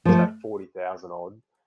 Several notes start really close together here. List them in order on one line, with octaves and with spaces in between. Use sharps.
F3 A#3 A3